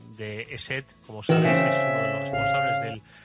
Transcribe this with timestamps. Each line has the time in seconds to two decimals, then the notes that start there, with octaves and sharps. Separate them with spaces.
1.29 D#3 E3 F#4 E6
1.45 C#3 C4 E5
2.33 A1 F5